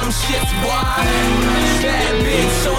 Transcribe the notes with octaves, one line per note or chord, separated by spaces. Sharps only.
C5 G5
A3 B3 F4
D#4
B3 A4 A#4
F3 E4 F#4 B4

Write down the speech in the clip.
them shits, boy. Bad bitch on